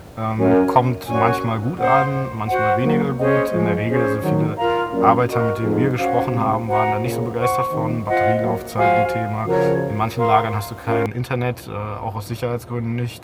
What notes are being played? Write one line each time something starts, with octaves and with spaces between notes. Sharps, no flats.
F#2 A#4 C#5 G#5
F#2 A#2 F#4 C#5 G#5 C#6
A#2 C#3 C5 F#5 C6
F#4 C5 F#5
F#3 A#3
C#4 G#4 C5 D#5
F3 G#3
C#4 G#4 C5
D#3 F#3
F4 A#4 F5 A#5
F#2 A#2
F#4 A#4 D#5
F2 G#2
C#4 F#4 C5 F5
G#2 C3
F#4 C5 F#5 A#5
A#2 C#3
C5 F#5 C#6
C3 D#3
F4 C5 D#5 F#5
F#3 A#3
F3 G#3 F#4 C5 F5 G#5
C#3 F3 F#4 A#4 C#5
A#4 F5 C6
C#4 F4 A#4 F5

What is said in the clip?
Ähm, kommt manchmal gut an, manchmal weniger gut. In der Regel so viele Arbeiter, mit denen wir gesprochen haben, waren da nicht so begeistert von. Batterielaufzeiten Thema. In manchen Lagern hast du kein Internet, äh, auch aus Sicherheitsgründen nicht.